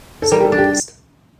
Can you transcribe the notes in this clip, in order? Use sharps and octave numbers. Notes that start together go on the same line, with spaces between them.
A4
G3 A#4
G4
A4
D4
G4